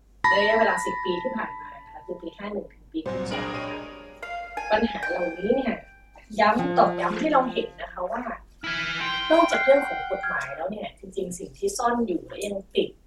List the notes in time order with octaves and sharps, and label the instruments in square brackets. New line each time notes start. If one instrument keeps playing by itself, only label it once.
[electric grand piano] A5 B5 A#6
[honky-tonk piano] C2 A#2 F#3 [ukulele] C5
[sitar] G2 G#4 A#4 [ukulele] D4
[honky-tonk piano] G#3 C#5 D#7
[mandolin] F5
G#5
G5
[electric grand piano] F3
[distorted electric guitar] E4 G#5 [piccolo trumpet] F6
[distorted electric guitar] G5 [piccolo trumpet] C6
[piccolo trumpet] F#5 [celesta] F6 F#6 C7
[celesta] F6 G#6 [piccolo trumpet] G6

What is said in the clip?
ในระยะเวลาสิบปีที่ผ่านมานะคะคือปีห้าหนึ่งถึงปีหกสองค่ะปัญหาเหล่านี้เนี่ยย้ำตอกย้ำให้เราเห็นนะคะว่านอกจากเรื่องของกฎหมายแล้วเนี่ย จริง ๆ สิ่งที่ซ่อนอยู่และยังติด